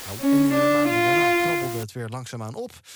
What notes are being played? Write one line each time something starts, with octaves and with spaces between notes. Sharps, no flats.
C#4
D4
F4